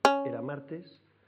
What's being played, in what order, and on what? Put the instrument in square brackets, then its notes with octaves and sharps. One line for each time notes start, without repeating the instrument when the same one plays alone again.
[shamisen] C#4